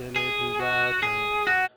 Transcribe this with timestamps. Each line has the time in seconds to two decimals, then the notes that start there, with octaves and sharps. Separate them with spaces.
0.16 G#4
0.60 F#4
1.03 G#4
1.47 F#4